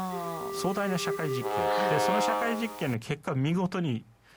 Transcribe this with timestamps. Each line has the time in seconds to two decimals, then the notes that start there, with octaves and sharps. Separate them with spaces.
0.11 G4
1.43 G#2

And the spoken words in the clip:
壮大な社会実験、はい、で、その社会実験の結果、見事に